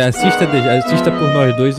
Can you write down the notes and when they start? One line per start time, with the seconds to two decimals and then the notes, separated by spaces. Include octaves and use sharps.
0.19 D#3 G#3 B3 D4 F#5
0.51 F5
0.85 F3 G#3 B3 E5
1.18 D#5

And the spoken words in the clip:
Assista, DG, assista por nós dois